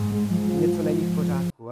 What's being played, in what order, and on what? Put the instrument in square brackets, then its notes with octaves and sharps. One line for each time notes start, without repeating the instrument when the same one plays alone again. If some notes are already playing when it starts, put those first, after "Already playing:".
Already playing: [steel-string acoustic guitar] G#2
[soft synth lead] G#3
F3
F3
F3